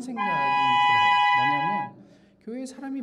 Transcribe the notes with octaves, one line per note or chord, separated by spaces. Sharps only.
G#5 B5